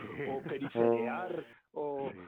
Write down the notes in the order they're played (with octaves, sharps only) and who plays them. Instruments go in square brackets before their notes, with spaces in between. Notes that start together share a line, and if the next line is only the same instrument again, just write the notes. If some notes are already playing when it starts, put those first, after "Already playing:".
[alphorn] A#2